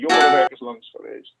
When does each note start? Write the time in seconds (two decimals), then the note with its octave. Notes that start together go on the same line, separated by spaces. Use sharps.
0.09 F#4 A4 D5 G#5
0.21 F#5